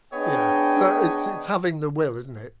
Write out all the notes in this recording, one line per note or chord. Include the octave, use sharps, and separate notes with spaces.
B3 D4 G#4 C#5 D#5 G5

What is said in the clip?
Yeah. So it's it's having the will, isn't it?